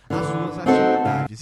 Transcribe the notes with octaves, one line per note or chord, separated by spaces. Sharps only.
D3 E3
C4 D#4 F#4 A4 C5
C#3